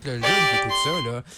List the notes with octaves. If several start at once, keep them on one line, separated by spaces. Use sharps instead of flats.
G4 D5
C6